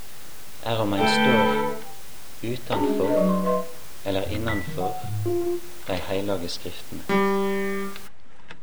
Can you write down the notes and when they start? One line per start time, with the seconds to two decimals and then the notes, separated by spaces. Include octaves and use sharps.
0.98 D2 G2 A3 A4 B4 G5
2.74 C#4 D4 F#4 G#4
2.87 G#3
3.04 D4 A4 B4 D#5
3.16 F#3 F#4 C#6
3.29 C6
3.43 B4 D#5 E5 C6
4.26 E2
4.49 B6
4.67 D#3
4.81 F#5
5.03 G#2
5.26 F4
5.41 F4
7.09 G3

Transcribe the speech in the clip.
er om en står utenfor eller innenfor de hellige skriftene.